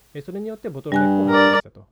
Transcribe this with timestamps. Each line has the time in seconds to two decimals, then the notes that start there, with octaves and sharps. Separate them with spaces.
0.92 G2 G3 G#5 F#6
1.29 A#4 D5